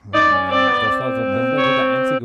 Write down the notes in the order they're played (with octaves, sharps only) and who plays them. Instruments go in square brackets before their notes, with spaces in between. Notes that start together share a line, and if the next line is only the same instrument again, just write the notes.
[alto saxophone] D#4 [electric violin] D5
[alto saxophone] C#4
[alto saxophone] C4 [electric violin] D5
[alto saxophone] B3
C4
[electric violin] C#5